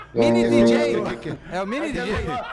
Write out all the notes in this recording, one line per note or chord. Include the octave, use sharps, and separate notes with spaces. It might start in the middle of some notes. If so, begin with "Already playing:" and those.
A#2
A#2